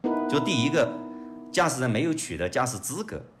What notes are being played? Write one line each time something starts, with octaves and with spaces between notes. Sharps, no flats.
B3 D#4 E4 A#4 B4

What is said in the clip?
就第一个，驾驶人没有取得驾驶资格；